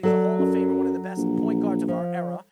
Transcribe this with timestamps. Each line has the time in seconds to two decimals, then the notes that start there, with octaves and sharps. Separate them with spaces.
0.03 F#3 A4 D5
0.39 F#2
1.18 A#1
1.88 F3